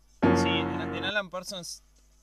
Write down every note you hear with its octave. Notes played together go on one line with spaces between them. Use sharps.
F#1 F#2 F3 A#3 C#4